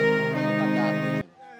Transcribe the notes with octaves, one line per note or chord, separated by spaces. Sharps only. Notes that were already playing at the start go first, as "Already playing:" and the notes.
Already playing: C3 D#3 G#3 A#4
D#4